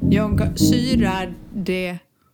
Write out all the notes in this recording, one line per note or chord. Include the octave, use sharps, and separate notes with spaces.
F2 C3 F3 G#3 D4
G1 F2 D3
G2 D#3 G#3 C4 D#4
A#1 A#2 F3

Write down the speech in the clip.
Jag syrar det...